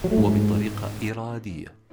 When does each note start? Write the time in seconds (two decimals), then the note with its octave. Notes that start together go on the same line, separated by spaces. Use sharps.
0.04 F#3
0.11 A3
0.18 G#2